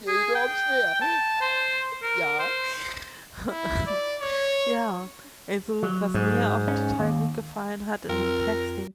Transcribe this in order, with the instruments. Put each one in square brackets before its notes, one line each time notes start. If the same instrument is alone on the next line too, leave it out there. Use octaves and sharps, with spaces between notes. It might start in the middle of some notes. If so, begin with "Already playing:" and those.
[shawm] G#4
G5
A5
C5
A#4
C5
[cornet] E4
D5
C#5
[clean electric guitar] F#3
[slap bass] G#2
[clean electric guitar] C#4
D#2
[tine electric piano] F2 F4 G5 [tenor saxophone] A#4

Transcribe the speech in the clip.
mir enorm schwer. Ja. Ja, also was mir auch total gut gefallen hat in dem Text, den